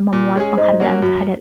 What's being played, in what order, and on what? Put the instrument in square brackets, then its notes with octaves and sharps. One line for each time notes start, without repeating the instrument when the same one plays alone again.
[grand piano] A#2
G#3 C#4 G#4
[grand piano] G#2 [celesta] C5 D#5
[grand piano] F#3 A#3 C#4 F#4
[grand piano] F#2 [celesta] F#4